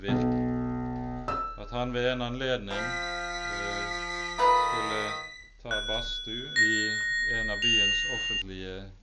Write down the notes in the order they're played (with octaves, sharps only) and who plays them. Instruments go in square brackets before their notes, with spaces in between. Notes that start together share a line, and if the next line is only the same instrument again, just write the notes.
[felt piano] B1
E6
[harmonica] F3 [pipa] C4 [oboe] F5 [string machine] B6
[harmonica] D#3 D#6 [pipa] D#4 F4 B4 [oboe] A4
[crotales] F#6
A#6
F7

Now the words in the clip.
virke. At han ved en anledning eh, skulle ta badstue i en av byens offentlige,